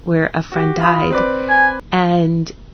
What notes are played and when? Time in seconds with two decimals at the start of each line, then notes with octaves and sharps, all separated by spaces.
0.52 F#4 G4
0.80 F4 B5 D#6
1.10 C4 B4 D5
1.49 G#5